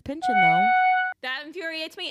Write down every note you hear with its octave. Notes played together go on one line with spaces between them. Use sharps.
F#5